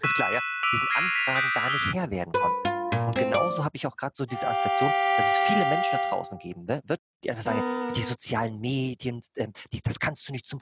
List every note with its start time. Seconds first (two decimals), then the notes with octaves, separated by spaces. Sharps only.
0.03 C#6 E6 F#6 B6 D#7 E7
0.63 D6 E6 B6 D7 D#7 F7
0.90 F6 G#6 A#6 C7 D7 D#7
1.15 B6 F7
1.35 D#6 F#6 G6 B6 D7
1.66 D#6 E6 B6 G7
2.34 B4
2.65 F4
2.92 A#2
3.16 C4
3.34 D5
4.35 G4 F5
7.46 B3 A#4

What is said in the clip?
ist klar, ja, diesen Anfragen gar nicht Herr werden konnten. Und genauso habe ich auch gerade so diese Assoziation, dass es viele Menschen da draußen geben wird, die einfach sagen, die sozialen Medien, ähm, die, das kannst du nicht zum